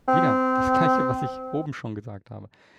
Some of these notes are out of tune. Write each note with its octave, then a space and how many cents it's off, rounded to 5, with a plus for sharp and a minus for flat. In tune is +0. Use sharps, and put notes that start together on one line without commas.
C4 -20